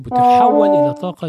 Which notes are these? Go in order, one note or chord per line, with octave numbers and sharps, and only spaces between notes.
B3
D4